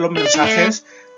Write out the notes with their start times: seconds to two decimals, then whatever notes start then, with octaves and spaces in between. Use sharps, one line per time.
0.17 G#4
0.26 D5
0.34 D#4
0.43 A3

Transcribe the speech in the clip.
los mensajes